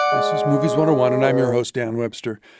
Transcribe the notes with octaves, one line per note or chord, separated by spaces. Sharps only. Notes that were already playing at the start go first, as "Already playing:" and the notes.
Already playing: D5 F#5
G#3
B2